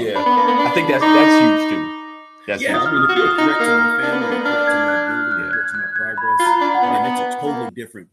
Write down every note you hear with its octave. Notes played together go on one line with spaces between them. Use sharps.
D4 B5
B3
A#3
B3
D4
D#4 D6
D#4
F4 D#6
F6
D#6
F#4 F6
F4
D#6
D#4
A#3 F6
D4
B3
A#3
B3
D4 F6
G#6
F#6
F6
F#6
G#6
F#6
G#6
B5
F4
A#5
D4
F#5
B3
B3
A#3